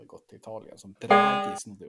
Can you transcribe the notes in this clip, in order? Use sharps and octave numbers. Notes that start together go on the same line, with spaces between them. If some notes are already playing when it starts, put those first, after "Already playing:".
G#3 A4 D5 G5